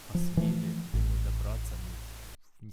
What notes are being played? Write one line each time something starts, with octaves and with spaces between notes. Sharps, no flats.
F3
E3 F3 A3
A1